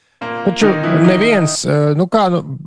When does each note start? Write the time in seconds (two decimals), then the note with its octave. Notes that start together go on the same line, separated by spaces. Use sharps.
0.21 A#2 A#3
0.63 D#3 D#4
0.83 E3 E4
1.04 D#3 D#4